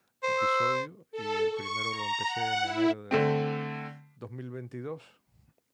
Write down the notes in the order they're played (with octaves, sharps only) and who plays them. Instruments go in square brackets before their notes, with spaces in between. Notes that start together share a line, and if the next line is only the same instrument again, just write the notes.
[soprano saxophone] C5
[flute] E6
[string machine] A4
C#6
A#5
F#5
E4
[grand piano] D3 A3 C4